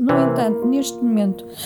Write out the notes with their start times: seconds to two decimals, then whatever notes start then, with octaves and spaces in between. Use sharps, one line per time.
0.09 C3 E3 E4
0.26 A#3
0.44 A#4
0.62 F4
0.79 A#3